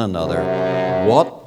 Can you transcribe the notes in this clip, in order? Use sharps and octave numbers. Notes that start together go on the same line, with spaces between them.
F#2 C3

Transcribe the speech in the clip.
another, What